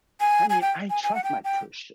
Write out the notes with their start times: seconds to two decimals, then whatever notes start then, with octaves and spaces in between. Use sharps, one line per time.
0.20 G#5
0.50 G#5
0.62 G5
0.90 G#5
1.03 G#5
1.15 F#5
1.24 G5
1.44 G5